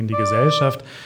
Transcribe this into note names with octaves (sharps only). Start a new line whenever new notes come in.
D5